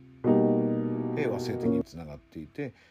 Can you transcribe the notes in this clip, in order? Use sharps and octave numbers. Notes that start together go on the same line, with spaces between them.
B2 G3 A#3 D#4 G4
A#2 A#3 C#4